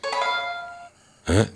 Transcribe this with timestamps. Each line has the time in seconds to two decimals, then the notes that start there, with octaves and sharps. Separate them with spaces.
0.04 C#5
0.12 B5
0.21 F5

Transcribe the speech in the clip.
¿Eh?